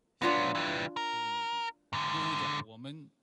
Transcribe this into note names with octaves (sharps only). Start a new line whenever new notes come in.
F#3 B3 D4 F4 A#5
E3 G3
A#4
G#2 D3